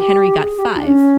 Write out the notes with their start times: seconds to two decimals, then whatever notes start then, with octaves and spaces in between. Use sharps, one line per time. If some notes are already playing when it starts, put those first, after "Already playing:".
Already playing: G4
0.36 G#4
0.59 G4
0.66 G#4
0.77 D4
0.87 C#4